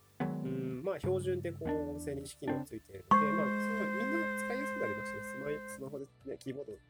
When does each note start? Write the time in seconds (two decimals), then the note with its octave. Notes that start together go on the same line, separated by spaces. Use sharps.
0.20 D#3 F#3 G#3 B3
1.04 G2 C#3
1.65 E2 B3 D4
2.48 C#3 C4 D4
3.11 G#3 C5 C#6